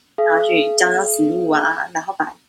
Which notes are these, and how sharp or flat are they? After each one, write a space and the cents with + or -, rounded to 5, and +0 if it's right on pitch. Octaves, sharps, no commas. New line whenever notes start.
G#4 +45 F5 -45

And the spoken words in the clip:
然后去浇浇食物啊，然后把。